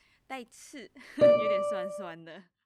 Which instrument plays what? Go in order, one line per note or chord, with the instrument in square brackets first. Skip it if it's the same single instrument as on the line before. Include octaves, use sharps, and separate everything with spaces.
[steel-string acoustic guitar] D5